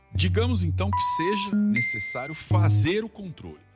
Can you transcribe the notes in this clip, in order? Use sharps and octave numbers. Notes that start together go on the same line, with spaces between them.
F#2
B5
G#3
C7
G#2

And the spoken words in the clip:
Digamos então que seja necessário fazer o controle.